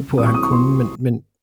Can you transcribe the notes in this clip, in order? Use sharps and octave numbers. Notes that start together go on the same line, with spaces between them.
C2 C3 E3 D#6
C#6
D#6
C#6
C6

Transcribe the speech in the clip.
på, at han kunne, men, men,